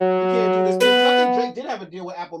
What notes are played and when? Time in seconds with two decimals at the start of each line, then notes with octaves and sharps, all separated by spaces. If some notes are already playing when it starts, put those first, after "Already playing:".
Already playing: F#3
0.80 B3 B4